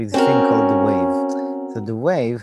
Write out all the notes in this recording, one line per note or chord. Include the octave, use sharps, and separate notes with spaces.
C4 C#4 F#4 A#4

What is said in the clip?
is a thing called the wave. So the wave,